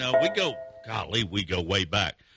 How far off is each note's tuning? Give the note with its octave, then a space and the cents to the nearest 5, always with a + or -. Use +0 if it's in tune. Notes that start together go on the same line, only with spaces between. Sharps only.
C5 +0 E5 +0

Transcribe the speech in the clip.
Uh, we go, golly, we go way back.